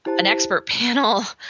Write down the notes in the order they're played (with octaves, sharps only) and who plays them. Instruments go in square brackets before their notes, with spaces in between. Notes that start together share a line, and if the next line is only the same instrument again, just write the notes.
[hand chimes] E4 G4 C5 A5